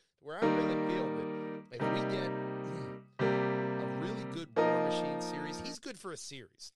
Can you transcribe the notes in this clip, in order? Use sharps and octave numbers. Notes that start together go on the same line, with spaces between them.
D#3 G3 A#3 D#4
C3 G3 A#3 D#4
C3 G3 A#3
F3 A#3 D#4 A#4 D#5